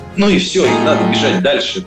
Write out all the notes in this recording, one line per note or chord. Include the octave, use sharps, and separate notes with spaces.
A2 G3 A3 D#4 F4 G#4 A4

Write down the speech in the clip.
ну и все, и надо бежать дальше.